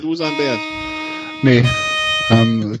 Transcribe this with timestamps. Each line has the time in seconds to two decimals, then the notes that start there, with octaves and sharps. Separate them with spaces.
0.21 D#4
1.64 D#5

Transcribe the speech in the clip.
Dusan Bears? Nee, ähm,